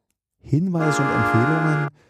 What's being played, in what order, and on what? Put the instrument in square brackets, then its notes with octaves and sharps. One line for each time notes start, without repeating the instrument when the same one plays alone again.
[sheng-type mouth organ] A#3 D4 F4 G#4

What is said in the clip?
Hinweise und Empfehlungen